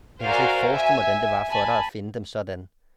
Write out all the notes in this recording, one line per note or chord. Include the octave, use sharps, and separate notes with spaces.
F#4 A#4 C5 D5 F5 G#5
E5 G#5
G#5 A5 B5